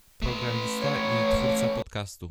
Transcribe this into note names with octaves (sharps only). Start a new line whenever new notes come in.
A3 B4
C#5